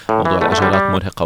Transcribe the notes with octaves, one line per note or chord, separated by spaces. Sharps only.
A2
E3
E2 A3
A3
D3 G3
G3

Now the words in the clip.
موضوع الأجارات مرهقة